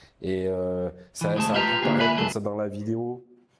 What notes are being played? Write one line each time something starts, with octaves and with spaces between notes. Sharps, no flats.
E3
C#2 A2 G#3 A3 A5
E4 F4 G4 B4 A#5
D3 A#3 D4 F4 G#4
B4 E5 G#5 B5
C#2 F#3 A3 G#4 A4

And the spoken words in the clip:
Et euh, ça, ça a pu paraître comme ça dans la vidéo,